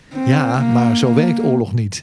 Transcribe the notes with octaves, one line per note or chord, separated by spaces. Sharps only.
C4
A#3
A#3